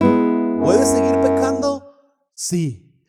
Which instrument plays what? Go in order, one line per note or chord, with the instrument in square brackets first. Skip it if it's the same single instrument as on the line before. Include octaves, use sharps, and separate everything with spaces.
[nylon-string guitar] G#3 B3 E4
[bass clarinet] F#2